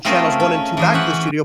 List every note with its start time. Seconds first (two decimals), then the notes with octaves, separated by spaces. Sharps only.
0.05 A3 C4 C#4 F4 G#4 A#4
0.40 C#4
0.77 E3 G#4 C5
0.94 C#4 E5 F#5